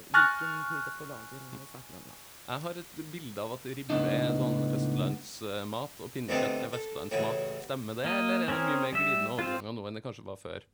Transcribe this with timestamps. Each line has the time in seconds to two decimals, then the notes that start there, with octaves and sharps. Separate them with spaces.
0.14 G#5 C#6 F6 F#6 A6 A#6
3.90 C#2 A2 B3 D4 D#4
6.29 D2 C3 B3 C4 D#4 A5
6.73 A4
7.11 A1 C#3 E4 F#4
8.05 A#3 D#5
8.48 C4 C#4 G#4 A#4
8.93 G3 E5
9.39 C4 F4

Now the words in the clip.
hvilken tid på dagen vi snakker om, da. Jeg har et bilde av at ribbe er sånn østlandsmat, og pinnekjøtt er vestlandsmat. Stemmer det, eller er det mye mer glidende overganger nå enn det kanskje var før?